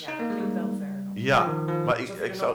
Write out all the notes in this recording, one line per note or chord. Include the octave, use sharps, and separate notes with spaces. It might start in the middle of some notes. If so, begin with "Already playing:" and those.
D#4
A#3
G#3
G3
F3
D#3
F3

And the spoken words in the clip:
ja, dat klinkt wel ver nog. Ja, maar ik, Alsof ik zou.